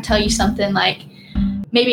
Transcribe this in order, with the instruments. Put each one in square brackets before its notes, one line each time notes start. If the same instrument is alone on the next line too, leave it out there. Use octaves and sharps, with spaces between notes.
[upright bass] A#3
C4
A#3
G3
G3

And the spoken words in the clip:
to tell you something like maybe